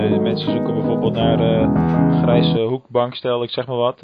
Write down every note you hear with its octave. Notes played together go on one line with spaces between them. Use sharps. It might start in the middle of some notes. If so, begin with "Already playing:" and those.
Already playing: G#1 G#2 F#3 A3 D#4
G#2 F#3 A3 D#4
D#3
G#3 B3 D#4
D#3
G#3 B3 D#4
E1
E2 C#3 G#3
E1
E2 C#3 G#3
E2
C#3 E3 G#3
E2
C#3 E3 G#3